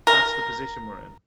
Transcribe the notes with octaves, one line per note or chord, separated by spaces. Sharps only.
A#4